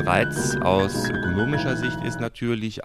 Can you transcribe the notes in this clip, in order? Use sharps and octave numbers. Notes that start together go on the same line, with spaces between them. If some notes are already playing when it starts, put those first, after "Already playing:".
Already playing: D2 D3 F3 G#3 G6 G#6
G6
F#6
C#2 B2 G3 A#3 G6
G6
G#6
B1 B2 G#3
G#6
G6
F#6
F#6
B1 A2 E3 G#6
F#6
F#6